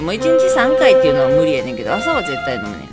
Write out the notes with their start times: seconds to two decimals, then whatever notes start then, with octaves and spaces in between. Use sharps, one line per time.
0.17 C4
1.89 F5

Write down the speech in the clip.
もう1日3回っていうのは無理やねんけど朝は絶対飲むねん。